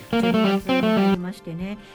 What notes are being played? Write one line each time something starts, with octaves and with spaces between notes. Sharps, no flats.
A#3
A#3
A3
G3
C4
A3
G3